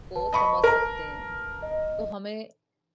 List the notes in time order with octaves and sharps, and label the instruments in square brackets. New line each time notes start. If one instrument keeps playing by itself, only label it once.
[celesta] B4 A5
[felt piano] D#5 B5 C#6
A#4 A#5
[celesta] D#5